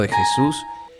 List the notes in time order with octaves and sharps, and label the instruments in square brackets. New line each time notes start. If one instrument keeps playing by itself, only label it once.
[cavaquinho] G#5 A#5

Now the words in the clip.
de Jesús